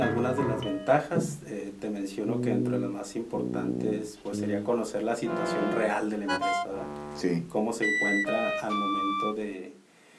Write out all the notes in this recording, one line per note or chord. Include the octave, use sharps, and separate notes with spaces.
G#2 C#3 G#6
E1 C3 F#3 B5
D#5 F#7
B2
B1
G#2
A#1 E3 F#3 F4
G2 F#3 C#4 G#5 B5 F#6
F5 C6
D2
B6
D#5
D6